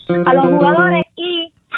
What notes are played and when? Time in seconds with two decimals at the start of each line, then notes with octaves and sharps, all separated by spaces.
0.09 F3
0.26 F3
0.43 F3
0.61 F3
0.78 F3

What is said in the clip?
a los jugadores y